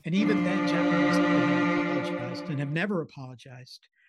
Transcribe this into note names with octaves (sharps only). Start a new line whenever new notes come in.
F3 D4